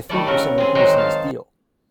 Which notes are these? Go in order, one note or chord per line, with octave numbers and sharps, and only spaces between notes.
D#3 G3 A3 E4 A4 D5
C#3 F#3 A#4
C4 G#4
D#3 F#3 G#3 D#4 C5 G5
F5 A5